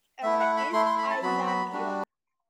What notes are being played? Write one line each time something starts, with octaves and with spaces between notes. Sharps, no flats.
A3 E4 E5
F#5
B5
A3 E4 C6
C6
B5
A5
F#3 B3 F#4 B5
B5
G3 D4 F#4